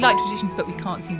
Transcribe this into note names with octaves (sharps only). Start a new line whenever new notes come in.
F#4 F#5 B5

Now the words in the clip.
like traditions, but we can't seem